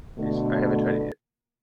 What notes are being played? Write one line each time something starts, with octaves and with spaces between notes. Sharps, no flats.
B2 D3 A3